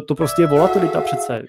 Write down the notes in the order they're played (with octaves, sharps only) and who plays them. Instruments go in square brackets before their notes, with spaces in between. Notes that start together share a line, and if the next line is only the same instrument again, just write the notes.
[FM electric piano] A1 D5 G#6 [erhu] E5
[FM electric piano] E4 A4 F#5 [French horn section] F#4 G#4 [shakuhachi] F5